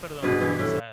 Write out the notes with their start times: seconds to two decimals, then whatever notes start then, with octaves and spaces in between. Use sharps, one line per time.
0.23 G2 B2 G#4 B4
0.41 G2 E3 E4 G4
0.59 A2